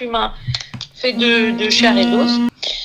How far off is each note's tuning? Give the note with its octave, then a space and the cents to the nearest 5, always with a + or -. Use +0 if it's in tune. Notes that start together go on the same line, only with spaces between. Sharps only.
A#3 +10
A#3 +45